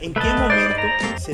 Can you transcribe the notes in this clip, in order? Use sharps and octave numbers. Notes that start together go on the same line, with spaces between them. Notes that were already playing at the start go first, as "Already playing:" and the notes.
A3 B4 D#5 A5
D#4 C5 D5
D5
A#5
A3 A#3 C4 G4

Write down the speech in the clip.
¿en qué momento se